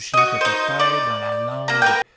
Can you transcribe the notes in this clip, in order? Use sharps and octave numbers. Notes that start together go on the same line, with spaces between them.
F#4 D#5
D#4 C5
D5
A#3 A#5
A#4 B4 G5